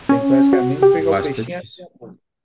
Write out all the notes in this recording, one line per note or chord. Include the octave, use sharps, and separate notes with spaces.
C#4
F#4
G4